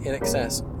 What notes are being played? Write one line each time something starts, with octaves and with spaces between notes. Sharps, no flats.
G3 A#3 C#4 F4 G#4 C#5 G5